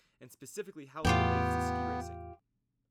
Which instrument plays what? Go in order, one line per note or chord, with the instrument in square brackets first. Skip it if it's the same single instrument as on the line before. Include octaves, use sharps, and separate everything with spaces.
[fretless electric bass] E2 A2 [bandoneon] B3 [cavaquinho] F4 G4 G5